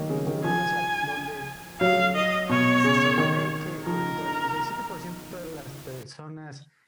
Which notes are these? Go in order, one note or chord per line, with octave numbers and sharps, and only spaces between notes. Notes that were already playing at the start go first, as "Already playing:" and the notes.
Already playing: D#3 F#3 A#3
C#3
D#3
F3 G#5
F#3 F5
D#5
B2 C#5
C#3
D#3
F3 A#4